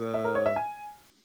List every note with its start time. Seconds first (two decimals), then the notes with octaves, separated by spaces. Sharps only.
0.14 E5
0.25 A#4
0.35 C#5
0.46 E5
0.56 G#5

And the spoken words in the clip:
uh